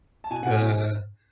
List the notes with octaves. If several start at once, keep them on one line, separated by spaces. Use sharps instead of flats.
A5
B2 G#5
B2 F#5
G#5
B2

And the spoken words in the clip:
é,